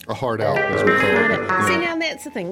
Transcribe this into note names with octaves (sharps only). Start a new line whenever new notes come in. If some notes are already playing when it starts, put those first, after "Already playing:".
C#2
G4
G#1
C4
G#4
D4
G1
F#3
A#4